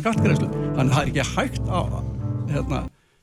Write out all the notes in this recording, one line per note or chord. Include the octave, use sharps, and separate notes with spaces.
F#1 G#2 D3 E3 A3
G1 D3 E3
B1
C2 A2
G#2 B2 D3
B1 G2 C4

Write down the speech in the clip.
skattgreðslu þannig að það er ekki hægt að hérna